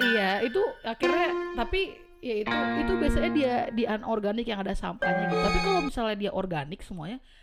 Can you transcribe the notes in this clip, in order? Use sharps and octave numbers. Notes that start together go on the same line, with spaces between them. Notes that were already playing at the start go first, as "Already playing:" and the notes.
F#6 G6 A6
F4
A#2 A#3
F3 C#5 F#5 G5
A4 G#5 D#6 C#7